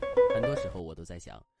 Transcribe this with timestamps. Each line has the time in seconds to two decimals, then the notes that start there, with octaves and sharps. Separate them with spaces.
0.02 C#5
0.17 B4
0.30 C#5
0.43 D5
0.57 C#5